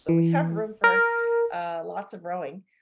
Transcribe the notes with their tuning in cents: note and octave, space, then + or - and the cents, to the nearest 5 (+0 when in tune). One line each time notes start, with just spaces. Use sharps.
E3 +15
A#4 +0